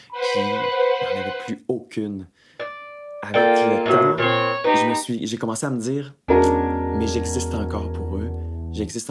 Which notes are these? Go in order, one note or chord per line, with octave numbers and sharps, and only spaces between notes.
B4 C5 F#5 B5
D5
A#3 F4 A4 D5 G5
A2 E3 F#3
A#2 C4 C#5
D#4 G4 B4
E2 G#3 C#4 D4 F#4 A#4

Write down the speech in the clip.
qui n'en avait plus aucune. Avec le temps, j'ai commencé à me dire, mais j'existe encore pour eux, j'existe